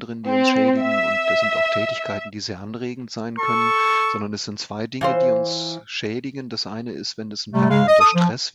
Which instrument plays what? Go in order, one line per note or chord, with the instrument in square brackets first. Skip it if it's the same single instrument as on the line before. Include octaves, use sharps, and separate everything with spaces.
[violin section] C4
E5
[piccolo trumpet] A4 [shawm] C#6
[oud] E3 F4 C5
[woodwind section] C3 G3 A3
C#3 G#3 F5
D#5
A4 D#6
F3